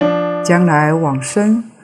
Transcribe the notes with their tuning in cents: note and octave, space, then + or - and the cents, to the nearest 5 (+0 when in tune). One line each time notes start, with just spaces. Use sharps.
F3 +0 D4 +0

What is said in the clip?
将来往生